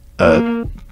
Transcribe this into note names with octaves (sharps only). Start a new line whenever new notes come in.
A#3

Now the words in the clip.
呃